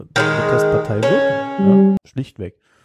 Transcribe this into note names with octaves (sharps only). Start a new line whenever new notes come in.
D#3 F#3 G#3
C#4
G3